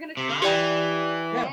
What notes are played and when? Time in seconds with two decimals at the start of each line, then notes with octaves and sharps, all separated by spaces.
0.17 C3
0.29 D3
0.42 E3 G4 D5 G5